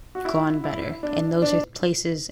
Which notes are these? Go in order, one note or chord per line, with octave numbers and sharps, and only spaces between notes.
F#4
E4
E4
D4
D4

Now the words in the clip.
gone better. And those are places